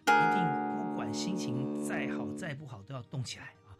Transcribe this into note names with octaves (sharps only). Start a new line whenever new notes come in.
D2 G#4 A#4 F#5